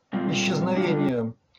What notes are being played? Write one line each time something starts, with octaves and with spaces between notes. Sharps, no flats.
A#2 G3 C4 F4
D3 G3 D4 F4